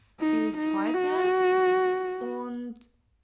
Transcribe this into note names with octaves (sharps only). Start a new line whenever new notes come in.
D#4
D#4
F#4